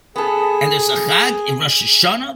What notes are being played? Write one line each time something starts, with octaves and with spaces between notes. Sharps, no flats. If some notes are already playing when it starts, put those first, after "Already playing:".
B3 G#4 A4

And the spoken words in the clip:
And there's a chag in Rosh Hashanah.